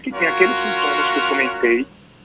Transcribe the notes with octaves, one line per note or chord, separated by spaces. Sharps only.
C#4 F4 F#4 A#4 C#5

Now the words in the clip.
que têm aqueles sintomas que eu comentei